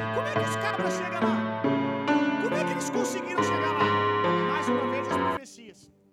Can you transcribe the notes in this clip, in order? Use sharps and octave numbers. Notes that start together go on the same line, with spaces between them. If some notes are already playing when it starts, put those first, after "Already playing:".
Already playing: A2
A2
F#3
A3
C#3
D4
F3
B3
G#2
G#2
F3
B3
F#2